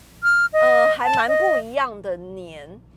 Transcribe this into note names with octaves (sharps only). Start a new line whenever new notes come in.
F6
D#5
A5
D#5